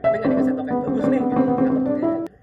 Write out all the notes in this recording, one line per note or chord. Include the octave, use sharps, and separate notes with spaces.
E5
C4
D4
C4
B3
C4
D4
C4
B3
B3
C4
B3
C4
C4
D4
E4